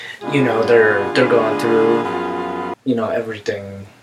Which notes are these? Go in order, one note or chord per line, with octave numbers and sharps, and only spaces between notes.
B2 G#3 B3 D4 F4 G#4
D3 G#3 B3 D4
F#2 F3 B3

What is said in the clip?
you know they're they're going through, you know everything